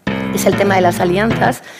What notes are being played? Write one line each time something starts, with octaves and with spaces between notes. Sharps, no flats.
C2 A2
A#1 A2 G3
C#2
C#2 B2 E3 F3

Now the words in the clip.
es el tema de las alianzas,